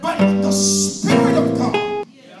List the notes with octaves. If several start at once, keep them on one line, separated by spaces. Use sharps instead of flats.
G2 G3
A2 C3 E3 A#3
G#4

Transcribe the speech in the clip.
But the Spirit of God